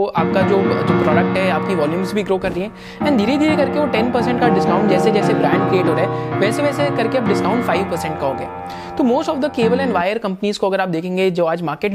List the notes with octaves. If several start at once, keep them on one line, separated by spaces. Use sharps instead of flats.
F#2 A#2
G#2
F#2 A#2
G#2 B2
F#2 A#2
F#2 A#2
F2 G#2
F#2 A#2
F2 G#2
C#3 F3
D#3 F#3
F3 G#3
D#3 F#3
C#3 F3
B2 D#3
B2 D#3
A#2 C#3
A#2 C#3
F#2 A#2
F2
F#2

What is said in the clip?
आपका जो जो प्रोडक्ट है, आपकी वॉल्यूम्स भी ग्रो कर रही है। एंड धीरे धीरे करके वो टेन परसेंट का डिस्काउंट जैसे जैसे ब्रांड क्रिएट हो रहा है, वैसे वैसे करके अब डिस्काउंट फाइव परसेंट का हो गया तो most of the cable and wire companies को अगर आप देखेंगे, जो आज मार्केट